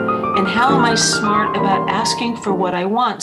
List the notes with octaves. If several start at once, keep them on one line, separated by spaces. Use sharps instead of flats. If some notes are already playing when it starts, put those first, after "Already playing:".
Already playing: A2 F#3 A3 C4 F6
D#6
D6
D#6
F6
F6
E3 G3 A#3 D4 E6
F6
G6
G6
F6
D#6
C#6
C6
E3 G3 A#3 C#4 B5
C6
B5
A#5
F3 A3 D4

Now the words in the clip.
And how am I smart about asking for what I want?